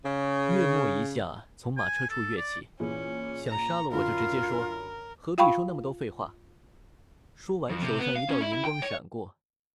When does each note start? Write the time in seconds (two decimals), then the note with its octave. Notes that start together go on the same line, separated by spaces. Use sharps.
0.05 C#3
1.77 G#5
2.10 A4
2.37 D5
2.80 A#2 E3 C#4 G#4
3.48 A#5
3.92 F#2 D3 F4 A#4 B5
5.38 F4 F5 G5 B5 C#6
7.70 F2
7.83 C3
7.99 B3
8.16 F5
8.29 C#4
8.41 E4
8.53 E4
8.65 G5
8.82 C#5